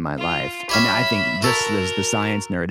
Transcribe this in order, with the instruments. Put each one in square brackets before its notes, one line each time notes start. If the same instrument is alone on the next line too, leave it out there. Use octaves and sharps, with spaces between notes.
[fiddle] F4
[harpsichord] G4 C#5 F5 [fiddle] E5 B5
[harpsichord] F#4 A4 [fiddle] A#4